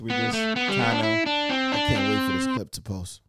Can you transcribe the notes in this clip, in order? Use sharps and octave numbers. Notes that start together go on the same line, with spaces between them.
B3
A3
B3
G3
B3
D4
E4
D4
C4
D4
C4